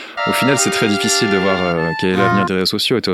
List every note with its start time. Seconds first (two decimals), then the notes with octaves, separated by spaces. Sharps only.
0.17 D5 E5 F5 A#5
0.58 D#4 G4
0.98 D4
1.77 A5
2.14 A#2 D#4 F4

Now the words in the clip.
Au final, c'est très difficile de voir euh, quel est l'avenir des réseaux sociaux, étant